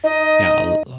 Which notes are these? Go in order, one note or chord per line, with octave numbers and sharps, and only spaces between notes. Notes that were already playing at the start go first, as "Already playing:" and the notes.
D#4 D#5